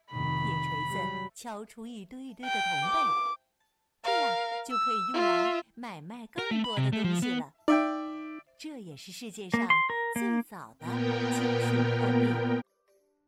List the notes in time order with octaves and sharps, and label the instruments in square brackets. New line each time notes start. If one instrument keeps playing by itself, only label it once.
[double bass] F1 D#3 [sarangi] B5
[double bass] F#3 G3
[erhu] G5
[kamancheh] D6
A#4 F5
E6
F4 E5
[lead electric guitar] A#4
A3
B5
C3
A3
F3
B3
[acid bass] D#4 [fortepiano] D5 E5 G5
[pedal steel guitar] A#3
C6
A#4
A#3
[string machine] A#2 B3 A#4 G5